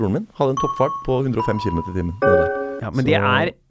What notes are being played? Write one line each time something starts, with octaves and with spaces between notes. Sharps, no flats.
C#6
B5
C#4 G#4 C#5